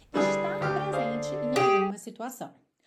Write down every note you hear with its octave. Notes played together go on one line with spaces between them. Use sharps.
D3 E3 G3 G#4
D2 G4 F6
G#4 C5 F5
G4 G#4